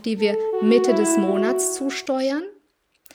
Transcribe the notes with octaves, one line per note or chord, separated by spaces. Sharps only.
A4
F#4
E4
F#4